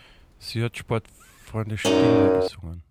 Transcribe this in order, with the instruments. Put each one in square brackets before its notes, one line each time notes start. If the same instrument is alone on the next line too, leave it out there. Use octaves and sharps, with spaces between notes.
[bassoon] F#2 [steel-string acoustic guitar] C#4 D#4 D5